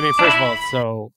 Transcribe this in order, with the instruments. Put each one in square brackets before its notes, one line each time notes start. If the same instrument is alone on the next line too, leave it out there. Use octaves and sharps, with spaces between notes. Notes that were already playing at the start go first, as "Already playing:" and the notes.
Already playing: [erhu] D6
[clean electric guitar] D4
[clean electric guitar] E4 [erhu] B5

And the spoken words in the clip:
mean, first of all, it's so